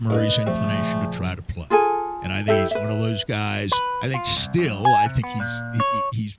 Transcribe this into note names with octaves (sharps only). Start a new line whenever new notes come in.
C2 G2 A#2 B4 D#5
A#2 C#3 F3 G3 A3 C4
F4 G#4 A4 G#5
E4 G4 A4 E5
B4 E5
B4
F4
C2
F#2
G#5
C3
B3
A#2
C#5